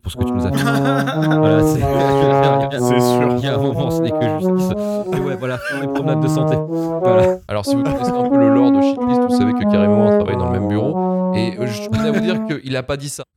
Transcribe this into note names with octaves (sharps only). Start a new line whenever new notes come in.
B2
C#3
D#3
C#3
B2
C#3
E3
D#3
F#3
G#3
F#3
C#3
D#3
E3
F#3
C#4
B3
C#4
B3
B3
G#3
B2
G#2
F#3
G#3
A3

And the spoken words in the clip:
pour ce que tu nous as fait. voilà c'est je veux dire, il y a- C'est sûr. il y a un moment, ce n'est que justice. Et ouais, voilà, des promenades de santé. Voilà. Alors, si vous connaissez un peu le lore de Shitlist, vous savez que Karim et moi, on travaille dans le même bureau. Et euh, je tenais à vous dire qu'il a pas dit ça.